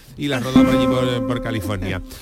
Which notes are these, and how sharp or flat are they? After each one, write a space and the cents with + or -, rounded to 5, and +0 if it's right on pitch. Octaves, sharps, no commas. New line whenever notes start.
C4 -5